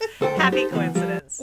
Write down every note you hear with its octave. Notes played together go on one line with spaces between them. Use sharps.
D2 A4 C5 G5
F#2 F#3 G3
D#4 G4 A4 C5
D2 E3 B3
F3 G3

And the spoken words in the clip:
Happy coincidence.